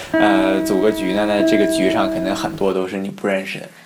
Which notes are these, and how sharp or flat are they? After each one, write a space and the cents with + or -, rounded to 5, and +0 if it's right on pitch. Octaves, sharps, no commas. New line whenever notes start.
E4 -40
E4 -25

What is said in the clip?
呃，组个局呢，那这个局上可能很多都是你不认识的，